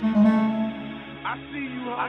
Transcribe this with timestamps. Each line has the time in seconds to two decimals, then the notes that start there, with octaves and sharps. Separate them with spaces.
0.03 A3
0.15 G#3
0.25 A3